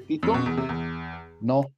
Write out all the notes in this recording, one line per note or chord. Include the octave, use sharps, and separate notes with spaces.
F2
B2
E2
C3
E2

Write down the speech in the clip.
Tito. No.